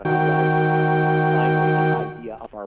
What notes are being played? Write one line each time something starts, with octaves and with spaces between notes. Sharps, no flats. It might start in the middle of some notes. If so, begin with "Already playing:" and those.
D#3 F#4 G5